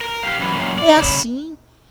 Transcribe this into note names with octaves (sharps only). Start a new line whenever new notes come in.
A#4
G4 F5
F#2 E3
F#2 A#2
D5
C#3 E4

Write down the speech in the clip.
É assim.